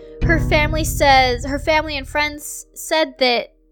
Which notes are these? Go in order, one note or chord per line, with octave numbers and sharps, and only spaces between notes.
D1 G#1 B2 D#3